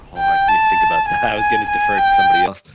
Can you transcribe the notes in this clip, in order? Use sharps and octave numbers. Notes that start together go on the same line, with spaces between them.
G5
A5
G#5
G#5
G#5
G5